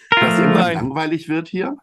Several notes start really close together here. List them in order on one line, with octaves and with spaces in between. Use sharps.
A#4 F4 A3 F3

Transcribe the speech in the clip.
dass irgendwann Nein. langweilig wird hier?